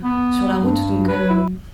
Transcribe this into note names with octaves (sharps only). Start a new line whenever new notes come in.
B3
G2
B4
E4